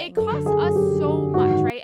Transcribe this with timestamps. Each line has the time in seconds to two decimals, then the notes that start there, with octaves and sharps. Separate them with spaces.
0.17 F#2 A4
0.32 D3
0.46 D3 G#4
0.62 F#2
0.75 F#2 G4
0.91 D3
1.05 D3
1.20 F#2
1.34 G#2 F#4
1.50 D#3